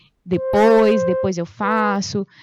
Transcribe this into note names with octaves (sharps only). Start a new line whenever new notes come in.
C5
B4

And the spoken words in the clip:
depois, depois eu faço.